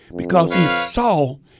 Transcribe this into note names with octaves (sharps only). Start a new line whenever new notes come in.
F2
B4 C#5 F5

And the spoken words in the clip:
because he saw